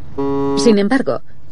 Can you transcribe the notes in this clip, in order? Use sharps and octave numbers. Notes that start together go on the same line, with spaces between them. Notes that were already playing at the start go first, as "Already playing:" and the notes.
C#3